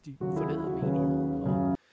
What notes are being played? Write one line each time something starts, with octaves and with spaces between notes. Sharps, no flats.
D#2 C#3 F#3 C#4 F#4
E4 G#4
E4
F#4
D#2 C#3 F#3 C#4 G#4 B4
F#2 C#3 F#3